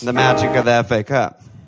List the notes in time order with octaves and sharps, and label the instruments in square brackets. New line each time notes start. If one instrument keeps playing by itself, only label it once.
[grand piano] C2 C3 G#3 D#4 A#4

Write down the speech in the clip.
The magic of the FA Cup.